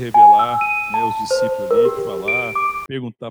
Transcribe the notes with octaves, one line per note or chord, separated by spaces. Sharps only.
G#5
E6
D#7
A5
C5
A#4
G4
D7
D6